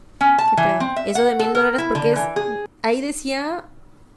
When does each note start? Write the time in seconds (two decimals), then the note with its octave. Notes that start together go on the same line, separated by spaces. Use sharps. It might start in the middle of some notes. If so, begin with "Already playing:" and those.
0.21 C#4
0.38 A5
0.57 E3
0.80 C4
0.96 E5
1.15 F#5
1.39 A4
1.55 A#4
1.78 E4
1.95 D3
2.16 E3
2.36 G#4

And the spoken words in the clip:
¿Qué pedo? Eso de mil dólares porque es... Ahí decía...